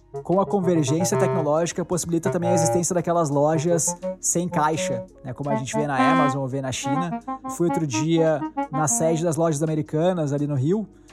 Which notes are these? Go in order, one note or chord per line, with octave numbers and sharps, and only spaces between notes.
C#3
C#3
C3
C3
C3
A#2
C3
C3
A#2
C3
C#3
F3
F#3
F3
F#3
A3
A3
C4
C#4
C4
A#3
C4
C4
C#4
D#4
C#4
D#4
C#4
C4
A#3